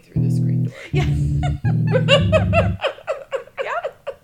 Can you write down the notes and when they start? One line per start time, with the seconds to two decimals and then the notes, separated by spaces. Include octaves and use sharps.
0.16 B2 E3
0.93 D#1 C#2 D3
1.64 A#2 D#3 F3
2.19 D1 G1 G2 F3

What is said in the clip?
through the screen door. yeah. yeah.